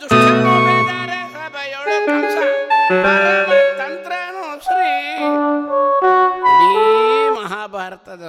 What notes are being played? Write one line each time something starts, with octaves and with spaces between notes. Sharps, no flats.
B2 A3 D#6
C#6
G#4
D4
G#4
C#5
A5
F#3
G3
C#5
F#5
D4
C#5
F#4
B5
A4